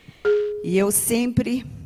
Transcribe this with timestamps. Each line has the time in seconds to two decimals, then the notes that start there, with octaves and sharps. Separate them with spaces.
0.25 G#4